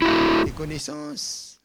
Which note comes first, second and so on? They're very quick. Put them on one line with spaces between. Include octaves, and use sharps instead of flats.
E4 F#4 A3